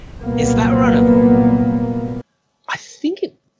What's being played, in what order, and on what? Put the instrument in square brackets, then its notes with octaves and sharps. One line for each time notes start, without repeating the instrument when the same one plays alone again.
[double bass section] C2 A#2 F#3 A#3 B3